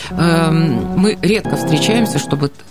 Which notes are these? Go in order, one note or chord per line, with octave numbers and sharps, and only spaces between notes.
F#3
C3 E3 G3 A#3 G#5